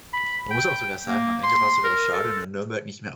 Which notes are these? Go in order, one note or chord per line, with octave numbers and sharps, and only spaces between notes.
B5
G5
A#3
C6
A#4
A4